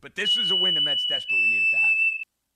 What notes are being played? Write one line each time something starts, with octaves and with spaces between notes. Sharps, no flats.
F#7
E7